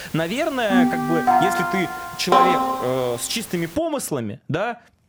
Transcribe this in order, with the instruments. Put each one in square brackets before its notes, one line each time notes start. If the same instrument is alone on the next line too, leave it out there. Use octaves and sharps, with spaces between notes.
[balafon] B3 [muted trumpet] G4
[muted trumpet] F4 [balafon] F#5 A#5
[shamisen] C4